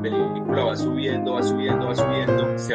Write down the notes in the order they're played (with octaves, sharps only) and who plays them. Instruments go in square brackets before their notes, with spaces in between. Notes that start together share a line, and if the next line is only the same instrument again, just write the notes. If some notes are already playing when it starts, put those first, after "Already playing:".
Already playing: [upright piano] G#2 F3
G4
G#1 G#4
F4
G#1 G4
G#1 D#4
G#2 F4
G#2 G4
C2 G4
C2 C#5
A#2 C5